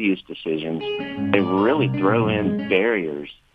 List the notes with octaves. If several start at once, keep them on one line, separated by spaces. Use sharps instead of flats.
G#4
C#4
G#2
D5
A#4
C2
D4
A#2
F#2
G#3
C#4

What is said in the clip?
use decisions, they really throw in barriers